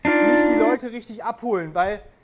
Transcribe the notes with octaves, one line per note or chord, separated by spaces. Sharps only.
D4 D#4 F4 D5